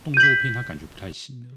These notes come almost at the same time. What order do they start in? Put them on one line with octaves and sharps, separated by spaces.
D#7 G6 F#7 B6